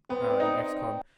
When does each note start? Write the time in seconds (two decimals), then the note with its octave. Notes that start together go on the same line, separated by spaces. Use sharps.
0.09 B3 C4
0.31 D5
0.40 D#4